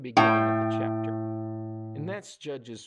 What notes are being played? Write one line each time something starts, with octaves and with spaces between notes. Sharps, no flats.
A2 G5